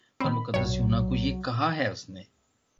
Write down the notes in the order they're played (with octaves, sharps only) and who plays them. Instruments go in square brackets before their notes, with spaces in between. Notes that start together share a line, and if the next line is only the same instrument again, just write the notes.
[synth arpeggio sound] D#3 C4 [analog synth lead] B5
[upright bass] B1 [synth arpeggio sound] G2 C#5 [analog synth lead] F#3